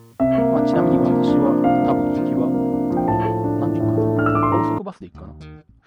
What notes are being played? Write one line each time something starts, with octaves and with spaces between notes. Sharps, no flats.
C3 E5
A#3
D4
F3
C3
A#3
D4
F3
C3 F5
A#3
D4
F3
C3
A#3
D4
F3
G5
A2 A5
A3
D4
E3
A2
A3
D4 F6
E6
E3 D6
C6
A2 A#5